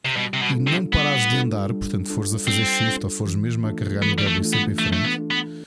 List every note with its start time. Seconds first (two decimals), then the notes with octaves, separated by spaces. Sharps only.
0.05 C3
0.16 B2 G3
0.34 C3
0.42 B2
0.54 D4 F4 A4
0.67 C3
0.93 G3 B3
1.32 D4 F4 A4
1.71 G3
2.09 D4 F4 A4
2.48 G3 C4
2.87 D4 F4 A4
3.26 E3
3.63 A3 D4 F4 A4
4.02 E3 B3
4.18 G3
4.27 A3
4.40 A3 D4 F4 A4
4.53 B3
4.79 E3 A3
4.93 A3
5.04 B3
5.18 A3 D4 F4 A4
5.31 B3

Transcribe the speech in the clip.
e não parares de andar, portanto, fores a fazer shift ou fores mesmo a carregar no W sempre em frente,